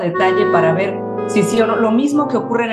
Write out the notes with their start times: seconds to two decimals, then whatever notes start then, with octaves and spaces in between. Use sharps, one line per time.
0.14 A2 G3 B3 F#4
1.17 G#4
2.09 A#2 C#3 C4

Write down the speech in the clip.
detalle para ver si sí o no. Lo mismo que ocurre en